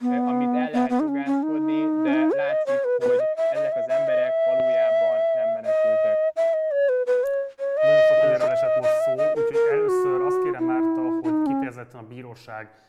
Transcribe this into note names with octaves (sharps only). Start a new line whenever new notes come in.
B3
B3
B3
D#4
C#4
C#4
D#4
C#4
D#4
C#5
D#5
C#5
B4
B4
D#5
E5
D#5
E5
E5
D#5
E5
D#5
E5
D#5
C#5
B4
B4
C#5
C#5
D#5
D#5
E5
D#5
D#5
E5
D#5
A#4
A#4
G#4
F#4
E4
E4
D#4
C#4